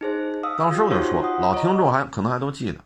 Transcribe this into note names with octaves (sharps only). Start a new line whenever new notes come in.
D#4 G#4 C5
F5 D#6 E6
F4 G4
D#4 F4 F#4 C5 C#5 C6
F#5 D#6
C#5 D#5 A#5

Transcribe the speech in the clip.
当时我就说老听众还可能还都记得，